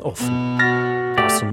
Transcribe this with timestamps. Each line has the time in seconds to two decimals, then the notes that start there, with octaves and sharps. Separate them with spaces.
0.17 B2 B3
0.59 F#4 F6 A6 A#6
1.18 A3 G4 D5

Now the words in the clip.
offen. Das und